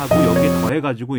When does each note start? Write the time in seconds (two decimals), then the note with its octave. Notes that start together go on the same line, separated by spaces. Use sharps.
0.11 F2 C3 F3 D#5
0.36 C#5